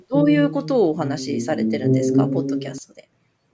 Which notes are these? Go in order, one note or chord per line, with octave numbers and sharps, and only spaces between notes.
D#3
C3
A#2
A2
C3
C#3